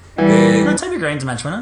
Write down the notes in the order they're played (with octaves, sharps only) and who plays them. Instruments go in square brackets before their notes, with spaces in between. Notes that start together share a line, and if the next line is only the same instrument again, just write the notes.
[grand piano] E3 [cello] G3